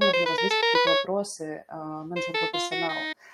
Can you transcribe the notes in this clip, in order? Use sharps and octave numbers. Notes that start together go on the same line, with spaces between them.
C#5
C5
B4
A#4
A4
A#4
B4
C#5
C5
A4
F4
F#4
D#4